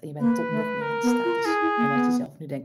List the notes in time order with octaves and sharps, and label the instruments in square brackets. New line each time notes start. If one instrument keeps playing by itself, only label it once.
[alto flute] A#3 [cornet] B4
[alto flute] A3
[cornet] A#4
[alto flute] B3
F4
[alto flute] E4 [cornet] G#4
[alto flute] E4
A#3
B3